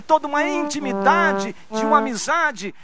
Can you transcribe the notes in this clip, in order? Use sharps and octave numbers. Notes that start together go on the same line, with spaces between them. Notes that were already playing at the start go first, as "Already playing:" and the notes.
D4
G3
A3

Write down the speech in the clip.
toda uma intimidade de uma amizade